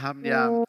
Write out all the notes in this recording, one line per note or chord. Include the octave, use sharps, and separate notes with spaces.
A#3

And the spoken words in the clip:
haben ja